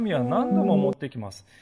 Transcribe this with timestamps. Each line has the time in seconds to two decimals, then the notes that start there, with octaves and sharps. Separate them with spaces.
0.12 B3
0.51 G3